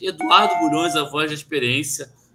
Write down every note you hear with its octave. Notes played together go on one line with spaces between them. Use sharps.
F#5
A5
F5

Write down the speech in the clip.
Eduardo Bulhões, a voz da experiência.